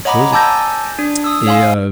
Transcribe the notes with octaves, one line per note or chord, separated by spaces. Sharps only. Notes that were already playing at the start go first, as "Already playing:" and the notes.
C#5 D#5 F#5 A#5 B5 D6
G#5 A5 D6 E6 G6 A#6
D4
D#6 E6
C#5 F5 G#5 C6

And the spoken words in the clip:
de choses. Et